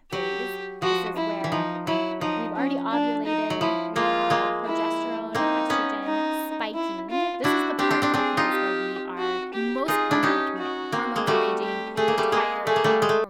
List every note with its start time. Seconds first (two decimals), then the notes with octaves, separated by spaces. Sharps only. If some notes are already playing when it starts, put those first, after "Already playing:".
0.12 F#3 G4
0.82 F3 F#4
1.16 E4
1.44 E3
1.51 F3 D#4
1.87 F#3 E4
2.21 F3 D#4
2.56 C#4
2.91 D4
3.26 D#4
3.50 F#3
3.61 F3 E4
3.96 G#3 A#3 F4
4.30 G#3 A#3
4.65 E4
5.35 A#3 C4 D#4
5.70 B3 C#4
6.04 D#4
6.74 E4
7.10 F4
7.44 D4 E4 F#4
7.79 C4 D4 G4
7.91 C4 D4
8.02 C4 D4
8.14 C4 D4 G#4
8.37 D#4 F4
8.49 G4
9.18 F#4
9.54 G4
9.88 D#4 F4 G#4
10.11 D4 E4
10.23 C#4 D#4 G4
10.58 F#4
10.92 A#3 C4
11.16 G#3 A#3
11.27 G3 A3 F#4
11.63 G4
11.97 A3 G#4
12.08 A#3
12.18 G3 A3
12.32 G#3 A#3 G#4
12.67 A3 G#4
12.76 A#3
12.84 G3 A3
13.02 G#3
13.09 A3